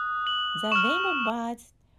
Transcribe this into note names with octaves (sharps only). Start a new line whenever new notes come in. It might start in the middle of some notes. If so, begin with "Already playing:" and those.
Already playing: D#6 F#6
F#7
C#6 F6 E7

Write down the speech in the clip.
The rainbow bird's